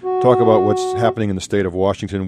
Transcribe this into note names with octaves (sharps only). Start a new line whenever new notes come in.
F#4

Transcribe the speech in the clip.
talk about what's happening in the state of Washington?